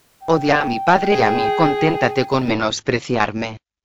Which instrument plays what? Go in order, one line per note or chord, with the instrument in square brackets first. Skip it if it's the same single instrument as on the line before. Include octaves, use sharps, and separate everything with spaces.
[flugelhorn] G5
[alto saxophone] G#4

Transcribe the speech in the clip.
Odia a mi padre y a mí, conténtate con menospreciarme.